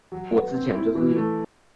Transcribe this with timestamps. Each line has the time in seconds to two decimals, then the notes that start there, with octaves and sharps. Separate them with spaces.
0.12 F#3
0.33 B3
0.54 C4
0.75 E4
0.95 E3
1.16 A3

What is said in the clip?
我之前就是